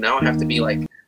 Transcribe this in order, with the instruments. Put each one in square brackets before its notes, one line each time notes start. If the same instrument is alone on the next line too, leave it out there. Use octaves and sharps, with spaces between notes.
[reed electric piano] D#2 D#3 A#3 D#4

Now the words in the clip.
Now I have to be like